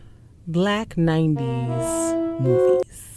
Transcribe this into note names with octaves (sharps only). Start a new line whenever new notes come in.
A#3
E4
F#4 C5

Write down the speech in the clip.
black '90s movies.